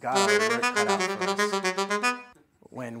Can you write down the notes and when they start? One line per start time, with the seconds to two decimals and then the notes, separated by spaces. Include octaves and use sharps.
0.15 G3
0.27 G#3
0.39 A3
0.49 A#3
0.63 B3
0.76 G#3
0.88 G3
0.99 F#3
1.07 G3
1.21 F#3
1.26 G3
1.39 G#3
1.52 G3
1.64 F#3
1.77 G3
1.90 G#3
2.03 B3